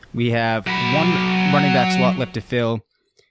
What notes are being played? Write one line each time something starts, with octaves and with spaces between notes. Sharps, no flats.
F#3 B5